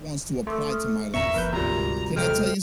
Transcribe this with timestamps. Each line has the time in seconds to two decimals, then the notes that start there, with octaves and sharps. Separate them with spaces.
0.47 A3 C6 D6 E6
0.70 D#6 F6
1.14 E2 A#2 B3 E5 A#5 C#6
1.34 F#1 F3 B3 A#4 B4 G6
1.52 D2 G#2 C3 G3 F4 F#4 A#4 A#5
2.16 D#1 C3 F#3 G#3 A4 C5 G5 F6